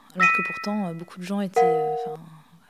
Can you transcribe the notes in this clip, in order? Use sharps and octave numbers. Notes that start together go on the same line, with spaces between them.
E6 A#6 B6 D#7
A#4 F5 F#5